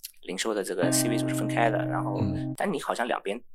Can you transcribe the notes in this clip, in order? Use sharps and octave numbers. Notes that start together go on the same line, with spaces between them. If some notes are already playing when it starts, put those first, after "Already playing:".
C3 D#4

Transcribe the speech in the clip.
零售的这个 CV 组是分开的，然后，但你好像两边